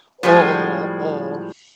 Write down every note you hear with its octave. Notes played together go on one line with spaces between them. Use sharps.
A2 F3 G3 G#3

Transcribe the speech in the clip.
O,